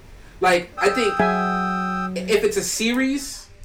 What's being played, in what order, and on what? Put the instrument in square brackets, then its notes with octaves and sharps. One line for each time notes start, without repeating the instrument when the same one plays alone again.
[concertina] G5 D#6 E6
[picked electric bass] F#3 [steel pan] G#4 E5 G#5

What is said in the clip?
like I think if it's a series